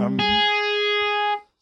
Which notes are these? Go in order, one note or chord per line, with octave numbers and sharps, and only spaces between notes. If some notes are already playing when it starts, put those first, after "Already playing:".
G#4